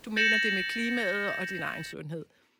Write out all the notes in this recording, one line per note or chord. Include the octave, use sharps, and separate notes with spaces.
G6 A6 A#6 C#7 E7 F#7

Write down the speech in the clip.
du mener det med klimaet og din egen sundhed.